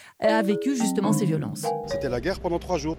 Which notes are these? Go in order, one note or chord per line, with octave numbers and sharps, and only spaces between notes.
E4 D5
G#4
F#3 C4 G5
D3 D#3 G#3 D4 D#4
A#4 B4 F5 G5 G#5
C#5